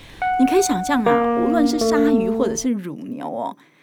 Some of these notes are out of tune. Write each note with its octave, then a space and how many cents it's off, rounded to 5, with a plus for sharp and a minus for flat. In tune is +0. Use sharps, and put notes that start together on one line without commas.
F#5 -5
A#3 +15
A3 +40